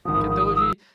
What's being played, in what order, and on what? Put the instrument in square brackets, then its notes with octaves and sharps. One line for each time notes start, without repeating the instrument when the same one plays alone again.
[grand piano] G#1 G#2 F3 [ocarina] D#6
[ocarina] D#6
D#6
E6